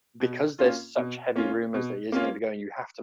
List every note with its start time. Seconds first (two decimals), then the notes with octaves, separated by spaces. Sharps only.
0.20 B2
0.59 A#3 C#4 F4
0.97 B2
1.36 A#3 C#4 F4
1.74 B2
2.12 A#3 C#4 F4